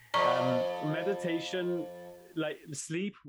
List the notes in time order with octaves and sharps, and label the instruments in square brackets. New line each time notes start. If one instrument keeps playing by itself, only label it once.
[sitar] F2 [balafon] D5 A#5 C#6